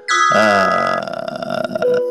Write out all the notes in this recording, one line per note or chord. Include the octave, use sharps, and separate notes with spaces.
D#6 E6 F#6 G#6 B6